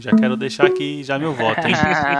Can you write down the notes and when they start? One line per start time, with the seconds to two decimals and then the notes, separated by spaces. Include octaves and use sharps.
0.12 A3
0.63 F#4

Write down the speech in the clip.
Já quero deixar aqui já meu voto, hein?